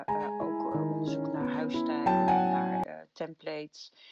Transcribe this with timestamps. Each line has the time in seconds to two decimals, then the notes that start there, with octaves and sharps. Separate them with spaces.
0.08 G#3 G#5 A#5
0.41 E4
0.74 D#3
1.07 C#4
1.40 B3
1.74 E4
2.06 F#3 G5 A5
2.28 F#5 G#5